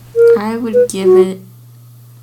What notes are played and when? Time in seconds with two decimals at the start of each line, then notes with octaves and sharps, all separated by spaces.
0.16 A#4
0.74 B4
1.04 F#4